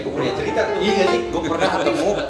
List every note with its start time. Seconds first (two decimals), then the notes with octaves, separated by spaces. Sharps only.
0.16 F#4
0.28 G4
0.48 A4
0.68 G#4
0.88 G4
1.07 F4